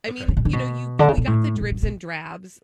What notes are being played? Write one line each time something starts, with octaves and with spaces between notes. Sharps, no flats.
C#3
B2
D3
B2
D3
C#3
B2
A2
B2
C#3
B2